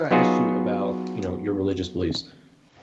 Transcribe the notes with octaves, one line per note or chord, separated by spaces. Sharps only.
F#3 B3 D#4 F4 F#4 G#4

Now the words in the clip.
I asked you about, you know, your religious beliefs,